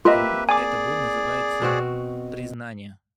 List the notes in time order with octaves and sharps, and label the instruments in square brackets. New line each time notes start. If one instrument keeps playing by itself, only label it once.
[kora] A#3 C4 [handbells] F4 D#5 [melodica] G4 B4 E5
[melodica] G#4 D5 [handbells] G#5 D6
[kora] B2 C4 F#4